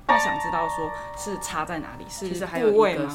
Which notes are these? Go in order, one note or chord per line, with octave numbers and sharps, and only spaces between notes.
D5 A5 A#5 C#6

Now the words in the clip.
那想知道说是差在哪里？是部位吗？